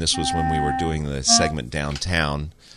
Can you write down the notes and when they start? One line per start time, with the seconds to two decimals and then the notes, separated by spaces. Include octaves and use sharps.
0.14 C4
1.28 A#3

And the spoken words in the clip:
this was when we were doing the segment downtown